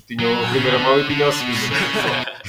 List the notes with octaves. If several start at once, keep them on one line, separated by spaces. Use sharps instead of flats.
F#3
C#3
D3
D3
B2
C#3
B2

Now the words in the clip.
tinha a primeira mão e tinha a segunda, não é?